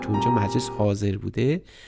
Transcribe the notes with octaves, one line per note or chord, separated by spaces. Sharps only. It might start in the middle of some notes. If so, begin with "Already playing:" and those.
Already playing: A#2 G3 C4 G#5
G3 A#5